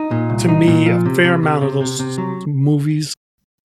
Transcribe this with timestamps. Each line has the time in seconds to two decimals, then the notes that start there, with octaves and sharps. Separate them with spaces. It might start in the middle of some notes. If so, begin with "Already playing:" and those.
Already playing: D#4
0.11 A#2
0.30 C2
0.49 D#4
0.67 A#2
0.86 F3
1.06 C3
1.24 C3
1.43 C3
1.61 C3
1.81 C3
1.99 C3
2.18 F#3